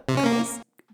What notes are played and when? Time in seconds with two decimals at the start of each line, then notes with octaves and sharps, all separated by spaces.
0.09 C3
0.17 C#4
0.26 A#3